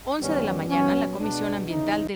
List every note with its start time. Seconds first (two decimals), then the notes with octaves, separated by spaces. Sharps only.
0.21 F#2 D#3 G3 B3 C#4
0.70 A#2 F#3 B3 C#4
1.19 B2 G#3 B3 D4
1.69 E2 C#3 E3 D#4